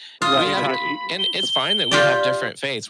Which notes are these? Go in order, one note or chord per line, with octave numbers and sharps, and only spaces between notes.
F4 D#6
B5
G7
F4 G4 D5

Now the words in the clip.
right. have, and it's fine that we have different faiths.